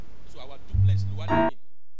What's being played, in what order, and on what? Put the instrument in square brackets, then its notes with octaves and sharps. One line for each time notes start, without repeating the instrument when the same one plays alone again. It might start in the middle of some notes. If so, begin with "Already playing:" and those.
[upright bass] G2
[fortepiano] D#2 E4 A#5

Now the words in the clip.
So our duplex wà lẹ́yìn.